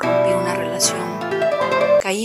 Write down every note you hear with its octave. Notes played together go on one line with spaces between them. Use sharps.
B2 G3 E4
A2 E3 A3
F4
G4
E5
D5
A2 F3 A3 C5
C5
D5